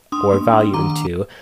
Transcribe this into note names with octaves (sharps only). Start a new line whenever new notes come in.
D4 C6 D#6
A#3
D4
D#3 A#5 D6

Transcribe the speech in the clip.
or value into